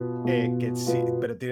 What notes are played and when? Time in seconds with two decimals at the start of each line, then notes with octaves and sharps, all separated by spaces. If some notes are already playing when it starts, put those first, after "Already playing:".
Already playing: B2 B3 F4
0.24 B2 B3 F4
0.87 B2 B3 F4